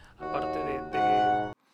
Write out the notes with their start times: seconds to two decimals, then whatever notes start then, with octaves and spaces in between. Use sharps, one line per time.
0.21 D#2 F#4
0.93 G#2 B2 F#4 F#5